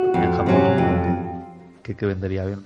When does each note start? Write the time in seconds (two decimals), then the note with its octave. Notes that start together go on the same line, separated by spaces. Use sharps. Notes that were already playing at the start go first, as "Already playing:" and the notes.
Already playing: F#4
0.14 F2
0.46 C3 F#3 C#4
0.78 F2